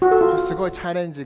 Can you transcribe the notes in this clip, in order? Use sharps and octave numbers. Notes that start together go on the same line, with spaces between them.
F#4
A4
F4